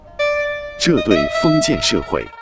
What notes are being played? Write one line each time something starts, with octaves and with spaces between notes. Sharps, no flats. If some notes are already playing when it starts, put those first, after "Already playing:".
D5
D#5
D#5
E5
E5